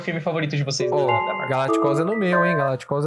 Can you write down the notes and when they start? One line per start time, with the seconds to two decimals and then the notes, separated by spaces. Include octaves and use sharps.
0.80 F#4 G#4 D5
1.07 G#5 A5 C6 C7 F7
1.68 E4 A4 E5 D6 D#6
2.12 B6
2.32 D5 E5 C6 G6 A6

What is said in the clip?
filme favorito de vocês Ó, da, da Marvel. Galacticos é no meu, hein? Galacticos